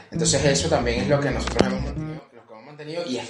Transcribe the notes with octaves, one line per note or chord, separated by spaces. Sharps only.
E3
G#1
E2
F2
B1
G2
C#3
B1
G3
B1
D#3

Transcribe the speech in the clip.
Entonces eso también es lo que nosotros hemos mantenido, lo que hemos mantenido y es